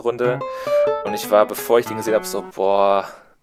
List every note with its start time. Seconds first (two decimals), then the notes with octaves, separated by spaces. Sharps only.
0.24 C#3
0.41 C5
0.67 D5
0.87 A4
1.07 G#5
1.23 B3
1.58 G#4
1.86 A2
2.08 F#3